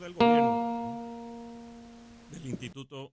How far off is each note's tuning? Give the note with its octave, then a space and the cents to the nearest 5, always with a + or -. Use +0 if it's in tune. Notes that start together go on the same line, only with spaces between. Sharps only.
A#3 +5